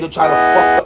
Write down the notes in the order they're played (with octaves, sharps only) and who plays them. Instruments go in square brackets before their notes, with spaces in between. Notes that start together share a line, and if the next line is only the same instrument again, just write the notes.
[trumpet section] B3 E4 G#4 D#5 F#5